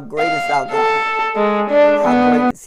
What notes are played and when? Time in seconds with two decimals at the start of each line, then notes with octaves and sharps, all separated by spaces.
0.19 F5
0.72 A4
1.36 G#3
1.70 D4
2.05 B3